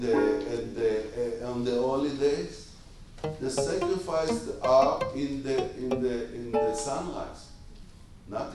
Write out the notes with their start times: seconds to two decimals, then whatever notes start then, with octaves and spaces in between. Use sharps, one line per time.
0.13 D4 E4 G4 B4
3.24 D#3
3.58 C#3
3.82 F4
4.29 A#3
4.64 C5
4.82 C4
5.01 C5
5.58 F#4
5.91 C3
6.53 A4 D5 G#5 A5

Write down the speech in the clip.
the, and the, uh, on the holidays? The sacrifices are in the, in, the, in the sunrise, not